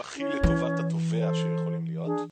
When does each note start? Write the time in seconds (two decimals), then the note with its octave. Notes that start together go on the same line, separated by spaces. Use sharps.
0.17 C#4 E4 C#5
0.43 E3
1.17 A4 C5
2.05 D4 G#4